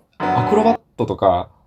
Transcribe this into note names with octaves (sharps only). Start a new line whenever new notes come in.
F#2 D3 F#3 B3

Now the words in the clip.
アクロバットとか、